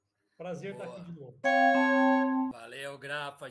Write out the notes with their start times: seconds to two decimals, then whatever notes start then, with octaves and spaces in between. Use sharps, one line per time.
1.44 C4 C#5 F5 G5
1.75 C4 G5 A5